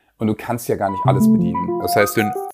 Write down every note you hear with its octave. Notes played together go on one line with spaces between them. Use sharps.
B5
C3
A3
F3
B5
F4
F5
D#6
F#5
G4